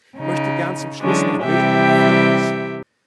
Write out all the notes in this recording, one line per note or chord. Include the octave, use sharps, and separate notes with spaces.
C#3 D#4
D3 E3 F#3 G#3 C#4 D4
C3 E3 G3 G4 E5 G5